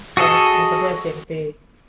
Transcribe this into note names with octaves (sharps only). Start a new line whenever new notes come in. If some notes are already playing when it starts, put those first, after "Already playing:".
F#4 G#4 A4 D#5